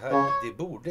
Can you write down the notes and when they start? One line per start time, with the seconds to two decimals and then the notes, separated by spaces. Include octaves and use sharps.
0.11 C#3 C#5